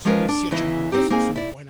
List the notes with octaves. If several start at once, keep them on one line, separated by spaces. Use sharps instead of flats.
F3 G#3 C#4 F4 A#4 B4
D4
E2 C#3 E3 E4 D#5
C4 D#4 G4
A#3 C4 D#4 G#4 G#5
E4 D5